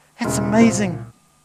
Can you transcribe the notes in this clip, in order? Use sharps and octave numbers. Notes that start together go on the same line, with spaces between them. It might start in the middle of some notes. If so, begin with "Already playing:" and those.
E1 E2 C#3
C2 A#2 C5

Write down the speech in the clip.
that's amazing.